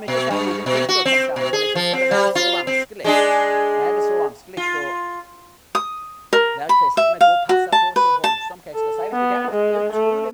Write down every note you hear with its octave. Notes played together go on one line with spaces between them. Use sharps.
B2
G2
B2
F#4
C4
B2
G#4
F3
C4
G3
F4
C4
G#3 D4 G#4
F4
D#6
A#4
B5
E5
F5
F#4
A5
B4
A5
A4
B3
G#3
A3